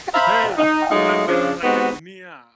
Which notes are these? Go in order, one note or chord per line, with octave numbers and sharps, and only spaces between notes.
C5 E5 F5 A#5 B5
D#4
F#3 G#3 A3 D#4 F4
C#3 F3 D4
G#3 B3 C4 D#4 F#4 G4